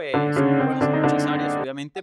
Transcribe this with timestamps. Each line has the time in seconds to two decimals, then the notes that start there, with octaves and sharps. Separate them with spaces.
0.14 D3 D4
0.36 C#3 C#4
0.60 C4
0.81 D3 D4
0.93 D#4
1.04 D3 D4